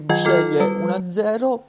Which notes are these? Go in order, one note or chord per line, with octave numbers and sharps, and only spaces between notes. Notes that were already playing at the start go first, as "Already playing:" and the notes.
D#3 F#3 F4 D#5 G5 G#6
F4 A4 F6
G3 B4